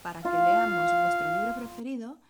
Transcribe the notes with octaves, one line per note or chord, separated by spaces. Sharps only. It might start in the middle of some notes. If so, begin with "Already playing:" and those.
F4 F5